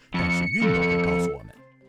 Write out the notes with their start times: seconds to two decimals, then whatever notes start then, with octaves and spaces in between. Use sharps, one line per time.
0.14 F2 C#7
0.62 F2 A4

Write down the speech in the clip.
但是运动会告诉我们；